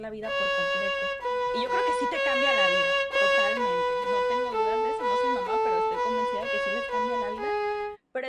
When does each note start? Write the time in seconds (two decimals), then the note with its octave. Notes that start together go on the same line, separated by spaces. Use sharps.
0.26 C#5
1.22 B4
1.69 B4
2.16 C#5
3.12 C#5
3.59 B4
4.06 B4
4.54 A4
5.01 B4
5.48 A4
5.96 B4
6.44 C#5
6.91 B4
7.39 G#4